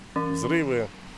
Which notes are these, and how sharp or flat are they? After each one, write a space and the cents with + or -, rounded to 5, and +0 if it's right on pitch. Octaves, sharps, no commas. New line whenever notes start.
E3 -10 C#4 +5